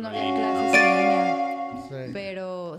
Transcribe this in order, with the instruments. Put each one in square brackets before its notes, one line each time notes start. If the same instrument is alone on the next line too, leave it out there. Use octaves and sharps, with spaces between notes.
[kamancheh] C#4 F#4 [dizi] F5
[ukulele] D5 [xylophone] A6 D7 D#7